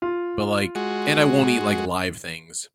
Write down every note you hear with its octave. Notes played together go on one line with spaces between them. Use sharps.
F4
G#3 F#4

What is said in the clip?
But like, and I won't eat like live things.